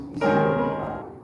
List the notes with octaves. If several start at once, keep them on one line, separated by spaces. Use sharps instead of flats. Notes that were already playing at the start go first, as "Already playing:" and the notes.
D#3 G#3 C#4 A#4